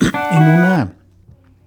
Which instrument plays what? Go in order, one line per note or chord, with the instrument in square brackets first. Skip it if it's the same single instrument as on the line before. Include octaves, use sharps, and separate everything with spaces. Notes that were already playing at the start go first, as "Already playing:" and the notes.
[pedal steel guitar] D4 [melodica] F#5
[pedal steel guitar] F#4
E4
[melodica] B4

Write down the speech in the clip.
en una,